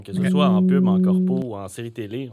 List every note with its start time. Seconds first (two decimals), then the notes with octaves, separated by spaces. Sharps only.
0.13 F#3